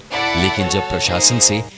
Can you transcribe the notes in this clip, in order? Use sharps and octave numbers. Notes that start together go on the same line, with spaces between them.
E4 A4 D5 F#5
F#4 A4 C#5
A#3 D#4 G#4 C5 F5